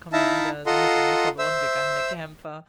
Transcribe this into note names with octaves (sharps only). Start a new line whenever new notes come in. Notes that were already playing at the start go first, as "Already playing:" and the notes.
D#4 E4 E5 F5 A5 A#5
F4 A4 D#5 F#5 A#5 C6
C5 E5 E6